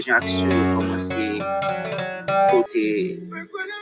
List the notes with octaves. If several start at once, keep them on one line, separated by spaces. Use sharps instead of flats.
F#2 A3
F#3
E3
F#3
G3
G3
F#3
A3
G3
F#3
G3
B3